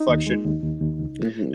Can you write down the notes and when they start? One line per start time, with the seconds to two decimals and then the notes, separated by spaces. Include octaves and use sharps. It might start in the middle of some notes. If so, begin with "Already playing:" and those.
Already playing: D#4
0.09 D#2
0.27 G#3
0.45 D#2
0.63 D#2
0.81 D#2
1.00 C#2